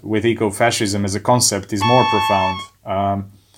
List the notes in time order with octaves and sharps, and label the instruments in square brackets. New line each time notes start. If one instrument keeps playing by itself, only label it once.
[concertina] A5 [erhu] C#6